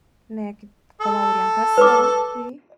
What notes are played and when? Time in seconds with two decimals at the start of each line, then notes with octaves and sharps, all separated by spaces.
1.01 A4
1.77 B4 D6